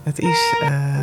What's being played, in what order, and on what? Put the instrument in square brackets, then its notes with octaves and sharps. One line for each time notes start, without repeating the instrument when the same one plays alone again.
[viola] A#4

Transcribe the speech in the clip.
Het is